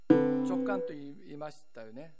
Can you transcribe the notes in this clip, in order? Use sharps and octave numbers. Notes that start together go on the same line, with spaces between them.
D3 C4 B4